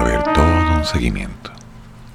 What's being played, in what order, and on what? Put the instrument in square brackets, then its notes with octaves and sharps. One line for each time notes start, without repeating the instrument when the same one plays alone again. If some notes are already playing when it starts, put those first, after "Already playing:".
Already playing: [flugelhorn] D4
D#4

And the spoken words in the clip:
haber todo un seguimiento.